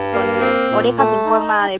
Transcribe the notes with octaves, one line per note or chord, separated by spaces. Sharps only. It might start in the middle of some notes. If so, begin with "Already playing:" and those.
Already playing: G2
A#3
C4
A#2
A3
D#4